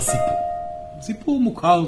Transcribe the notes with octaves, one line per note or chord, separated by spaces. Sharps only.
D#5 F5